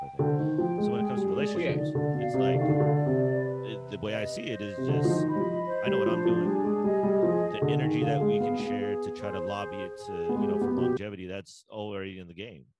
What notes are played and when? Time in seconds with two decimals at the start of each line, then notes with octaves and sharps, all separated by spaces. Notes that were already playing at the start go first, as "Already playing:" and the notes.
Already playing: G5
0.19 D3 C5
0.39 D#3
0.58 F3 G5
0.78 G#3
0.97 G#3 G#4
1.17 G3
1.36 G#3 D5
1.56 F3
1.69 D3
1.75 D#3 D5
1.95 D3
2.14 B2 F5
2.34 C3
2.54 D3 D5
2.61 D#3
2.68 D3
2.80 D3
2.93 D5
3.06 C3
3.32 B4
3.72 B4
4.11 D#5
4.50 C5
4.78 C3
4.88 D3 D#5
5.05 F3
5.14 D#3
5.28 B5
5.36 G3
5.40 F3
5.66 C5
5.86 G3
6.05 F3 D4
6.25 F3
6.45 G3 G#4
6.64 G#3
6.84 G3 D#5
7.03 G3
7.23 F3 G#4
7.62 D3 G#4
7.82 D#3
8.01 D3 F5
8.21 G#3
8.41 B3 G#4
8.60 B3
8.79 G#4
9.18 C5
9.58 G#4
9.97 G#4
10.29 B3
10.36 G#3 G4
10.62 B3
10.75 B2 G4